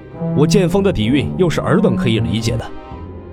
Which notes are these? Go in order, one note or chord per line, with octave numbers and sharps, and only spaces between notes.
E3
F2
D2
F#3
A#2